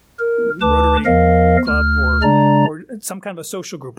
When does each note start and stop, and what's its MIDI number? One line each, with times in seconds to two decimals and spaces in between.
0.19 0.50 70
0.61 0.97 38
0.61 0.97 71
0.61 0.97 81
0.61 0.97 86
1.06 1.57 40
1.06 1.57 53
1.06 1.57 70
1.06 1.57 75
1.06 1.57 77
1.67 2.22 38
1.67 2.22 89
2.22 2.65 49
2.22 2.65 56
2.22 2.65 62
2.22 2.65 74
2.22 2.65 82